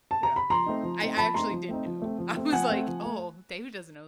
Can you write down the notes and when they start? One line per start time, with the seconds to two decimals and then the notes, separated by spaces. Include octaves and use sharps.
0.11 A5
0.23 A#5
0.36 B5
0.50 F3 A#5 C6
0.66 A3 C4 D#4
0.83 F3
1.01 A3 C4 D#4
1.17 F3 A5 B5
1.34 A3 C4 D#4 A#5 C6
1.51 F3
1.68 A3 C4 D#4
1.86 F3
2.02 A3 C4
2.19 F3
2.36 A3 C4
2.52 F3 F#5 G#5
2.69 A3 C4
2.87 F3
3.03 A3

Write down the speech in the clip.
Yeah. I, I actually did know. I was like, oh, David doesn't know.